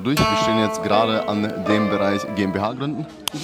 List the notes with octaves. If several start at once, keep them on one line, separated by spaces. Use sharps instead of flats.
A3 E5
B3 E5
D#4 C5 D5
E4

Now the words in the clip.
durch. Wir stehen jetzt gerade an dem Bereich GmbH gründen.